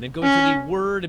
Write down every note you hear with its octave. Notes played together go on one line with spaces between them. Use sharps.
C#4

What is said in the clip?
than going to the Word